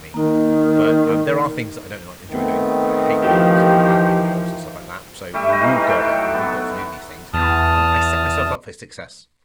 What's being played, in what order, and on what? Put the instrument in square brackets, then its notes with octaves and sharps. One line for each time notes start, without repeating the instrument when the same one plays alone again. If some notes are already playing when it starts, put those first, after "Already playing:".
[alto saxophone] D#3 [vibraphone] A#3 D#4
[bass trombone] D#3 [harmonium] A3 B3 C4
[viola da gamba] E3 F3 [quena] G4
[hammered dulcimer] G3 A3 G4 E5
B4 D#5
E3 G3 D#4 F5
A4 G5
F#3
B3
[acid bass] E2 [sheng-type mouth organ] A5 D#6 F6